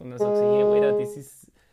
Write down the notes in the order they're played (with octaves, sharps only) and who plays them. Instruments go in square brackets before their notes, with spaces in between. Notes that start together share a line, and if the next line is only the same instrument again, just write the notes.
[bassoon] G#3